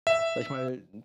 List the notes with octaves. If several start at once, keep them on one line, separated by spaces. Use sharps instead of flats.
E5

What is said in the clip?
sag ich mal,